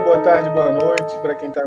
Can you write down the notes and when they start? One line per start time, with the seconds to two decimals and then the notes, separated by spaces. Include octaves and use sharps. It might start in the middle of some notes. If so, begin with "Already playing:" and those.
Already playing: A4 D#5
0.13 D#4
0.34 D#5
0.57 D#5
0.78 A4